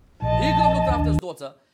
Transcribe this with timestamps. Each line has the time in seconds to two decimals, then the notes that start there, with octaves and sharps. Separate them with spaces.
0.22 A#1 D#5 A5
0.87 D#2 D4